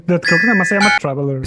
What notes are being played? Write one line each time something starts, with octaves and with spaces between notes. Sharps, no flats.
G#6 A6 B6 D#7
G#5 F6 F#6 C#7 G7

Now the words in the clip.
Creo que nada más se llama Traveler.